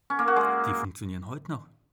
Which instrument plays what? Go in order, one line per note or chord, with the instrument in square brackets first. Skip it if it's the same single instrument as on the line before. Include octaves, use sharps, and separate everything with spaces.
[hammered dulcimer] C#4
A#3
F#4
G#3